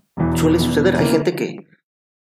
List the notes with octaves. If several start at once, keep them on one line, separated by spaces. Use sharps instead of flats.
E1 E2 E3
E1 E2 E3
C#3 E3 A#3